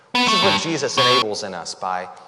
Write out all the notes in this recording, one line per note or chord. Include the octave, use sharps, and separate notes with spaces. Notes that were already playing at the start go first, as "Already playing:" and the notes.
B3
A3
G2
B2